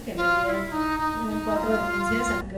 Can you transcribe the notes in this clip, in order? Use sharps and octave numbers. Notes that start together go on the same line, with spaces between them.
F4
F4
E4
D#4
D#4
D#4
F4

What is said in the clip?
que en realidad eran cuatro denuncias, aunque